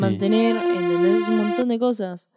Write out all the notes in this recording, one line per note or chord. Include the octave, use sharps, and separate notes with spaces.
F4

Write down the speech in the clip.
mantener, ¿entendés? Es un montón de cosas.